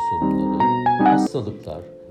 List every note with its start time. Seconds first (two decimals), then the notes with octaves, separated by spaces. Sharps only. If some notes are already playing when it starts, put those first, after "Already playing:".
Already playing: A#5
0.21 G3 C4 D#4
0.60 B2 A#5
0.86 G#5
0.99 G3 C4 D#4
1.06 F#5